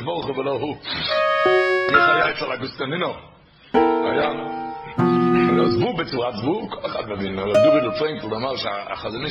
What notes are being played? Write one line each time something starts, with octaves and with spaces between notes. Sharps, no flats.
C#5 D#5
F#4
F4 E6 F6
B3 E4 A4 A#4 G5
C3 F3 F#3 B3 F4
D#5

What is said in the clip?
ברוך הוא ולא הוא. איך היה אצל אגוסטנינו? היה זבוב בצורת זבוב, כל אחד מבין, רב דוביל פרנקל אמר שהחזוני